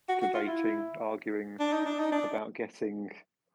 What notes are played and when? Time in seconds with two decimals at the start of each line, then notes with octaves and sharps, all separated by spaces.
0.09 F#4
0.22 F#4
0.34 F4
0.46 E4
1.60 D4
1.73 D#4
1.86 D4
1.99 D#4
2.12 D4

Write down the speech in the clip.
debating, arguing about getting